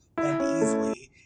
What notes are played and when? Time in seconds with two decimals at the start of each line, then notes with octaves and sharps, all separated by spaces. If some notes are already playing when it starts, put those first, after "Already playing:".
0.18 E4
0.40 C#4
0.61 A3